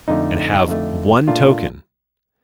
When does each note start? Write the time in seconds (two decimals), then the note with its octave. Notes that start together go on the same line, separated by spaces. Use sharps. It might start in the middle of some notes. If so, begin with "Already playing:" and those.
0.08 F2 D3 A3 D#4
0.68 F2 D3 A3
1.28 A#2 A3 D4 F4